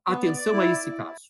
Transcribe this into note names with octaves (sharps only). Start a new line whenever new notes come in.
B3
D5
D5
E4